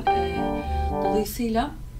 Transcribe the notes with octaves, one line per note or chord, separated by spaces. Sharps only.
D#2 G4 G5
D3 G3 A#3 D4
D2
D3 G3 D4
G5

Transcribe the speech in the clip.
E, dolayısıyla